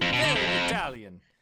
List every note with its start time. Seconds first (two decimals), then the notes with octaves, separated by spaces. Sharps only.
0.02 F2
0.13 B2
0.24 D3
0.36 F2
0.47 F2